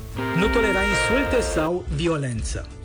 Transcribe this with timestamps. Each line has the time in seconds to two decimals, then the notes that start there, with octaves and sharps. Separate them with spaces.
0.18 C4 G4 A#4
0.92 A4 C5 D#5